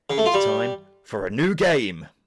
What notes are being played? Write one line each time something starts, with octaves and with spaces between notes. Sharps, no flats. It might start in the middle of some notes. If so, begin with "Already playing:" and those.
C#3
A3
F4
G3